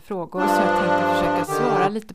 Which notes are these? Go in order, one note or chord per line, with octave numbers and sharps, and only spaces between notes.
G2 F3 D4
D3 D#3 G4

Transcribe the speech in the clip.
frågor som jag tänkte försöka svara lite